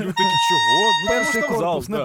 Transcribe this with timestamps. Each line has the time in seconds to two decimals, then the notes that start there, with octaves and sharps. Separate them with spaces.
0.17 A#5
1.07 E5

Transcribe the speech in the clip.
Люди такі, чого? Ну тому Перший там зал, корпус, не да.